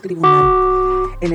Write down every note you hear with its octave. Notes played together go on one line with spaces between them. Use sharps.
F#4 D6